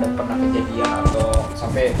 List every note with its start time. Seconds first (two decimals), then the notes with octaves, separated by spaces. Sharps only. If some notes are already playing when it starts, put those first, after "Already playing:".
Already playing: B3
0.35 C4
0.75 D4
1.15 D4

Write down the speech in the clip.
ada pernah kejadian atau sampai